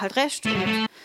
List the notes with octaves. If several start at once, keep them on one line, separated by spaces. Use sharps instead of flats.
A3
F#3
A3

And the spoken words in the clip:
halt recht, und,